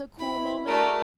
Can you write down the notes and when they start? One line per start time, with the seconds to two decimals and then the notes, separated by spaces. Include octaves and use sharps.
0.19 B2 E4 B5
0.67 A3 F#4 G#4 A#4 D5